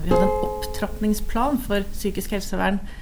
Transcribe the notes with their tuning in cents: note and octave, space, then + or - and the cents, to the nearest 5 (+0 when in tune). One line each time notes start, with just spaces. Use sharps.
G#4 +40 C5 +0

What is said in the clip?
Vi hadde en opptrappingsplan for psykisk helsevern